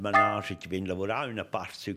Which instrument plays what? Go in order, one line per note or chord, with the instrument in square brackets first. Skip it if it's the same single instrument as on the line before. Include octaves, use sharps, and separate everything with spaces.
[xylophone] E5 G5 D6 D#6 A6 C7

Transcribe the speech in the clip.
menage che viene lavorato, una parte